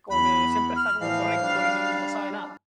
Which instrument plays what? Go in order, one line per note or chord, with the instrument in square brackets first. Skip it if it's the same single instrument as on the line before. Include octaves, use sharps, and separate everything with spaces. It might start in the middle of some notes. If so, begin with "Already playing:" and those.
[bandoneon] E2 [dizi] B5
[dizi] F6
[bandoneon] A2 E3 F3 [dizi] F5
[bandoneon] G3 D4